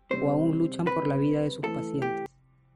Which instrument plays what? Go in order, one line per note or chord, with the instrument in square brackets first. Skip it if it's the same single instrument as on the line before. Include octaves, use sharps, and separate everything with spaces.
[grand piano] C3 G3 C4 [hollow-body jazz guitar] C5
[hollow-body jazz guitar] B4
[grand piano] E3 A3 E4 B4 [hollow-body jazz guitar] A4
[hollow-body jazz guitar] G4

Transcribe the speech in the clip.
o aún luchan por la vida de sus pacientes.